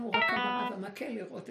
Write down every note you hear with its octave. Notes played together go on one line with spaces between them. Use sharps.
A#4
E5
F#4
B3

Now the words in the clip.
הוא רק המראה והמקל לראות